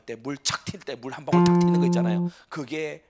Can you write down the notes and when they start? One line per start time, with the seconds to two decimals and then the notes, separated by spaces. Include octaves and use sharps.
1.33 F3